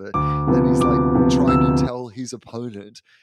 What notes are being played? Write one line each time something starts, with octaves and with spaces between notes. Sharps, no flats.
D2 D6
C3 F3 B3
D2 D6
C3 F3 B3
D2 E6